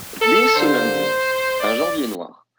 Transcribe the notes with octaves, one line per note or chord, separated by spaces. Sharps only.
A4
D3 G3 A#3 C5
D5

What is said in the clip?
dès ce lundi un janvier noir